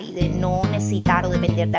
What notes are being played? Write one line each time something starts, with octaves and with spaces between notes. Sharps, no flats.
G#1 D#3
G#2 D#3 G#3
G#1 F3 A#3
F3 A#3
G#2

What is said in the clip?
y de no necesitar o depender de